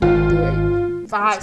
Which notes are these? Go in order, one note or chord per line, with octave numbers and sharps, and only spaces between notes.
G#1 F4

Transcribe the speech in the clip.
my daddy. Five